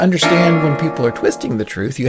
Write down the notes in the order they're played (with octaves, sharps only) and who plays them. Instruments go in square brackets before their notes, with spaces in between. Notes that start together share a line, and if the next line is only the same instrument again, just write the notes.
[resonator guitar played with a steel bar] E3 A#3 C#4 D4 F4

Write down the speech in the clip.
understand when people are twisting the truth, you